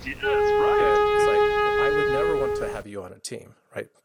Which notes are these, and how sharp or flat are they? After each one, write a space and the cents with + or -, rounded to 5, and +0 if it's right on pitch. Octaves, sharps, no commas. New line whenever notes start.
G#4 +5